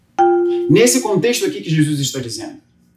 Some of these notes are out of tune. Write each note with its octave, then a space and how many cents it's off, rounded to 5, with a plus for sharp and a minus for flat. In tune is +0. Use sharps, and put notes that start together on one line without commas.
F4 +0 G5 +20